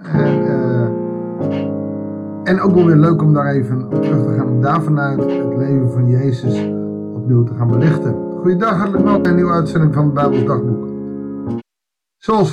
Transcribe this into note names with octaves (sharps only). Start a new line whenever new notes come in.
A#2 F3 G#3 F4 G#4
G#2 D#3 C#4
G#2 G#3 F4 G#4
D#3 G#3 C#4
F3 C#4 G#4
G#2 D#3 G#3
F3 G#3 C#4
F2 C#3 G#3 C#4 F4
C#3 G#3 F4 G#4
A#2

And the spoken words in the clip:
En, uh, en ook wel weer leuk om daar even op terug te gaan, om daar vanuit het leven van Jezus opnieuw te gaan belichten. Goeiedag, hartelijk welkom bij een nieuwe uitzending van het Bijbels Dagboek. Zoals